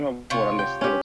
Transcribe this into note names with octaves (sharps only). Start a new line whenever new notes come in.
C3 F4 C#5
G5
C#4 G4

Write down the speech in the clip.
har våra lyssnare varit